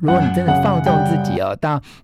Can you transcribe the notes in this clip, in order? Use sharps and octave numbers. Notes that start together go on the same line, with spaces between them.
F#2 F#5
C#3 F#5
G3 G5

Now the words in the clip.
如果你真的放纵自己哦，到